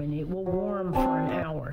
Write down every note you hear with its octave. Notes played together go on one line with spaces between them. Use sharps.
F#3
C4 D4 G#5
D5 D#5 G5